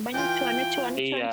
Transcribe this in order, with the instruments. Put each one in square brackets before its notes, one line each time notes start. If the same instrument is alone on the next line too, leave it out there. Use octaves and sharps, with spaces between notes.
[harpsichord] E3 F4 [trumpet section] G5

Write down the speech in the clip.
banyak, cuannya cuan, iya.